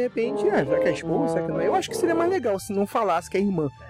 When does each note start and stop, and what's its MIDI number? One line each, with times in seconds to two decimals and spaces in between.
0.24 0.65 40
0.24 0.65 56
0.24 0.65 57
0.24 0.65 68
0.65 0.95 49
0.65 0.95 63
0.65 0.95 69
0.65 0.95 72
1.02 1.48 52
1.49 1.75 47
1.49 1.75 56
1.49 1.75 61
1.49 1.75 65
1.49 1.75 68
1.49 1.75 73
1.88 2.33 38
1.88 2.33 47
1.88 2.33 53
1.88 2.33 56
1.88 2.33 69
1.88 2.33 70